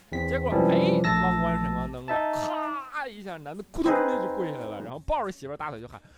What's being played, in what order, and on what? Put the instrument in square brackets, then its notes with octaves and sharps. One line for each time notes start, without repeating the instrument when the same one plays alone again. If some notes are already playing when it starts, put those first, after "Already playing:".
[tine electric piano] E2 C4 B6
F#2 C3 E3 F3 G3 G#3
A#1 A3 A5 E6 A6 A#6
D#4 E5 A5
[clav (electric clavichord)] C4 D#4 G#4 B4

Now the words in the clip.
结果哎，忘关闪光灯了，咔一下，男的咕咚就就跪下来了，然后抱着媳妇大腿就喊